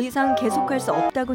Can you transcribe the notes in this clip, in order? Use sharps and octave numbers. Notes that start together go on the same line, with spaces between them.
C#5 D#5 G5
G4
G3 C4 F#4
C3 B3
A4
E4 F#4 A4 D#5 F5 G#5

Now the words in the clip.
이상 계속할 수 없다고